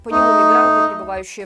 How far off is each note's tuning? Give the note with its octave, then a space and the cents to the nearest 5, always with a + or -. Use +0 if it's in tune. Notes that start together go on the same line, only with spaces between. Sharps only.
A3 +0 D#4 +0